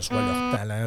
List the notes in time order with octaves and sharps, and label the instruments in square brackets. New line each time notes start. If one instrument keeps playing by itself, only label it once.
[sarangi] B3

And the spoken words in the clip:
soit leur talent,